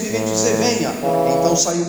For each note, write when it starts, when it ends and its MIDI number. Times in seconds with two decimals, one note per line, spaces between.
0.11 0.80 45
1.03 1.59 49
1.03 1.59 52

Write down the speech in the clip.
vivente dizer: Venha. Então saiu